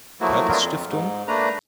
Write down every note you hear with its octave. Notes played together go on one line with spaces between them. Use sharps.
F3 F#3 A3 A#3 E4 F#4
F#3 A3 B3 D4 F4 A#4
F2
G#2
A3 A#3 D4 B4 A#5